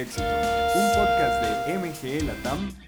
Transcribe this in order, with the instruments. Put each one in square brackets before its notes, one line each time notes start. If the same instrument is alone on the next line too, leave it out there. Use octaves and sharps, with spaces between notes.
[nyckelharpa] A#4 F5